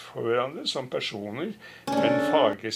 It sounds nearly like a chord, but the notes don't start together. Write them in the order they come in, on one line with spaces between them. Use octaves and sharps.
C#4 D4 A4